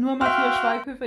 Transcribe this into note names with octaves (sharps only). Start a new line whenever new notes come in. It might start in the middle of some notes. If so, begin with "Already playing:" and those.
F#4 E5 F5 G5 C6 F6